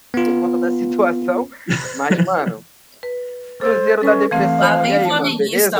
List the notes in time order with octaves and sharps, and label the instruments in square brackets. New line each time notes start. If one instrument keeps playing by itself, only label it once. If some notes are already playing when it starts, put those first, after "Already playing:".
[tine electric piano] B3 F4
[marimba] B4
[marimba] A4 E6 A6 [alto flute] C5
[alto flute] C#4 [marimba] A4 B4
[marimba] E3 A3 C4 [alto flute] F5
[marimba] A5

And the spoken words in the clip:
Por conta da situação. Mas, mano, Cruzeiro da Depressão. e aí, mano, beleza?